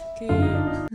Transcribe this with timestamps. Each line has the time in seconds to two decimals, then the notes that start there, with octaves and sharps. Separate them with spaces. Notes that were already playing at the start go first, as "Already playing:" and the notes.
Already playing: E4
0.29 G1 F#2 D3 F4
0.42 D#4
0.54 D4
0.67 D#4